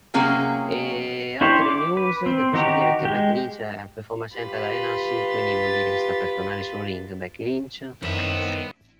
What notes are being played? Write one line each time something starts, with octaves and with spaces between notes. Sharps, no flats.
C3 F#3 A#3 C#4 F4 G#4
D4 E4 G4 C5 C#5
D6
B4
C4
D#3 D#4 F#4 G4 A#5
G#3 G4
F4 G4 B4 A6
C2 F#2 D#3 B3 E5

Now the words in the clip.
E altre news che possiamo dire è che Becky Lynch è al performance center ad allenarsi, quindi vuol dire che sta per tornare sul ring Becky Lynch. Sì.